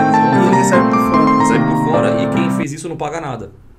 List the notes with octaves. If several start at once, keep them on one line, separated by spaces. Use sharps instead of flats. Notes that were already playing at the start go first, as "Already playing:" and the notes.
Already playing: D#3 A3 C4 G5
A5
C3 G3 A#3 A5
A#5
A#2 A3 C4 C6
D6
D#3 A3 C4 C6
C6
A#5
C3 D#3 A#3
A#2 A3 C4 D5
C3 G3 C4